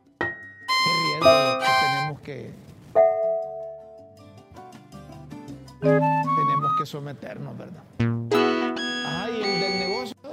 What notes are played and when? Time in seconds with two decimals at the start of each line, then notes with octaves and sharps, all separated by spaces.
0.21 A#6
0.68 C6
1.22 C4 E5 D6 D#6
1.60 G5 C6
2.95 A4 E5 F#5
5.82 D#3 C4 G#4 D5
6.01 A5
6.26 C#6
6.61 D#6
8.00 A#2
8.32 B3 E4 F#4 G#4 E6
8.77 B3 G#6
9.41 G4 C#7